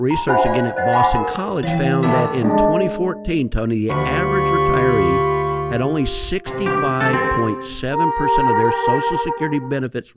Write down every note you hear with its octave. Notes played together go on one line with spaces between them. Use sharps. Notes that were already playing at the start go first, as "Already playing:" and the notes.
A#5
F4 C5 E5 F#5 G#5 B5
C5 D5 F5
C5 D#5 F#5
F5 F#5 G#5 B5 D6
A#4
E3 C#5 F5 G5
A2 D3 D#3 E5 D6
G#3 D4
D2 F4 G4 B5 C#6
C3
G4
A4
C4
G4 A#4 A#5